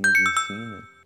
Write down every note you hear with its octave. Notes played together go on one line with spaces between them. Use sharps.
G6
C#7
E6
E6